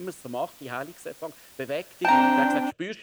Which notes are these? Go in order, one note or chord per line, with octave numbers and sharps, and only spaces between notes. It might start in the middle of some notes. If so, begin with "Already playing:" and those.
C4 D4 G5 A5 A#5